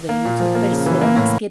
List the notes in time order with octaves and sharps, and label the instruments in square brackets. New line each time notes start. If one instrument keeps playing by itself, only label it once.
[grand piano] A#3
A#2
F3
A#3
C#3
E3
A#3
A2